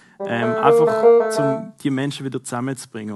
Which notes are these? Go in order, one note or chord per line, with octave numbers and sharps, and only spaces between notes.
G3
A3
A#3
A3
A#3
A3
A3